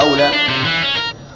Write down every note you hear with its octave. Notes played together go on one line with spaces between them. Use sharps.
A#4
B4
D4
C3
E3
C#4
A#4